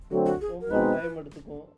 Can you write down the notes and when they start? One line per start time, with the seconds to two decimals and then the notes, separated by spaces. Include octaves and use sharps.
0.11 D3 F#3 A3 C4 F#4
0.26 F#4
0.41 G#4
0.61 A#4
0.71 B2 G#3 C4 D#4 B4